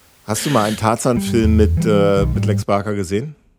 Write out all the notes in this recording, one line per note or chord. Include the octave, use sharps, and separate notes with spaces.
G3
E2
E3 G3
B1 D#3
G#2 G3